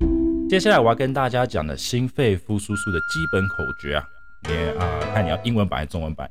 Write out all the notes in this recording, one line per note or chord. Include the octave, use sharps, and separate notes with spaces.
C4 E4
F6
D#3 A3
A2
G#2 B3 E5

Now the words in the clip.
接下来我要跟大家讲的心肺复苏术的基本口诀啊，你啊看你要英文版还是中文版？